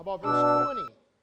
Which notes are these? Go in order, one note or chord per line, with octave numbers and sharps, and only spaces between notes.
B2 D4 E6